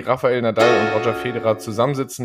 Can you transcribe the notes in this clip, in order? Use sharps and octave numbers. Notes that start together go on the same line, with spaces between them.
C#4 F4 F#4 A4 D#5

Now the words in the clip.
Rafael Nadal und Roger Federer zusammensitzen,